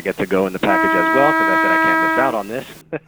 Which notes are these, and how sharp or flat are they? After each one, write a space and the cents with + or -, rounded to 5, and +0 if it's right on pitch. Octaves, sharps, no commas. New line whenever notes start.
E4 -40